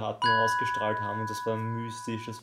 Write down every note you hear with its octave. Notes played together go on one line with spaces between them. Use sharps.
B5 F#6 G#6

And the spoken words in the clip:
hatten und ausgestrahlt haben. Und das war mystisch, das